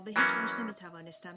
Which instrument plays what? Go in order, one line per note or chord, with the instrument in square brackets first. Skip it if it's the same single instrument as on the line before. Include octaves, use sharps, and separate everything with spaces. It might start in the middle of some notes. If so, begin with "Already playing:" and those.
[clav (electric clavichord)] E3 F#3 A#3 B3 C#4